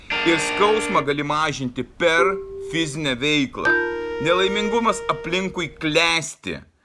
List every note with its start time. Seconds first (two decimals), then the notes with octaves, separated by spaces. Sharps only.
0.12 D4 A#4
2.18 G4
3.65 D#4 F4 A#4 A5 G6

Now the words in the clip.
ir skausmą gali mažinti per fizinę veiklą. Nelaimingumas aplinkui klesti.